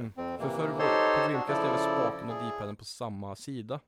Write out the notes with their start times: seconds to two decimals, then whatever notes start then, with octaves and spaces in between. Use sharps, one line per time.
0.17 F2 C4
0.39 C3 E3 A#3
0.79 D#4 G4 A4 C5 C#5 C6
1.33 D4 F#4
1.48 C#3 F3 E4 A4 D5
2.29 G#4